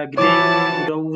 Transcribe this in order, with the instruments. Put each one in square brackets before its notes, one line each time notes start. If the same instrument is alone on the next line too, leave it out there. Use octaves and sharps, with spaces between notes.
[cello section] E3 F3 F#4 [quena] E4 [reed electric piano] C#5 D6 [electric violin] A5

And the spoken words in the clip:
kdy budou